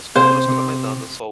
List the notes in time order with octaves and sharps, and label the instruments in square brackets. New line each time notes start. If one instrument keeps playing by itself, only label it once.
[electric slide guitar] C3 [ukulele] C5
[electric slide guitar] C3